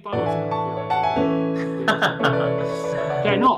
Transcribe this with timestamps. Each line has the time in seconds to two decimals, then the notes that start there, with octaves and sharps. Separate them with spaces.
0.13 A2 E3 A3 D4 D5 F#5
0.26 E5 G#5
0.51 A5 C#6
0.77 C#5
0.90 F#5 A5
1.03 E5 G#5
1.16 E3 A3 C#4
2.19 E3 A3 C#4 C#5 E5
2.33 B4 D5
2.45 C#5
2.58 B4
2.71 C#5
2.84 B4 D5
2.97 C#5 E5
3.10 D5 F#5
3.23 C#3 G#3 B3 D4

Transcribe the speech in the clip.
parroci a me non piacciono. cioè, no,